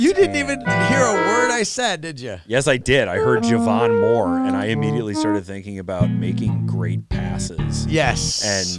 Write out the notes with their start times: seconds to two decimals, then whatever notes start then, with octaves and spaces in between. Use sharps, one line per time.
0.12 D5 F5
0.66 A2 E3 F3 E4 G4 B4 D5 F#5
1.13 G#2 D#4 E4 A4 A#4
3.14 A4
3.40 A#3
3.80 A#4
4.23 C4
4.68 D3
5.14 D#4
6.00 A#2 F3 G#3 B3
6.46 A2 E3
7.11 G#1 B2 G3
7.58 D1 D2 A2
8.02 E1 D#3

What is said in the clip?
You didn't even hear a word I said, did you? Yes, I did. I heard Javon Moore, and I immediately started thinking about making great passes. Yes.